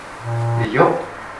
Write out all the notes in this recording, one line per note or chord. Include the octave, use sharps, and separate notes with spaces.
A#2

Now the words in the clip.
「よ」